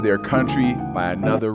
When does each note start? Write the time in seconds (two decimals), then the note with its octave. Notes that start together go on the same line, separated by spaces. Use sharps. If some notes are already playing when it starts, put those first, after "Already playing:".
Already playing: G#1 G#2 A3 D#6
0.32 D2 C#3 E3 D6
0.48 G#5
0.64 G5
0.79 F#5
1.23 D#3 F#3 A3 C4 E5